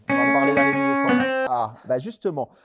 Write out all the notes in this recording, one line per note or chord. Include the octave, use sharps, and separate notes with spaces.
C#4
C#4
C#4
B3
C4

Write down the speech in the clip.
On va en parler dans les nouveaux formats. Ah, bah justement,